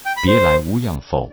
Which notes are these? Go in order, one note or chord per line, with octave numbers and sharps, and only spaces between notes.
G5
B5
C5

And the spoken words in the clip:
别来无恙否？”